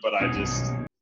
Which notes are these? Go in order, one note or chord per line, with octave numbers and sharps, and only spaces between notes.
D#2 B2 C#4 D#4
B1 G2
D#3 A#3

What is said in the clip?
But I just,